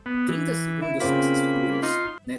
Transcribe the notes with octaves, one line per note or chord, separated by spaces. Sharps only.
B3
E3
E4
C#3 A#3 C4 F4 B5
D#4 F4 C6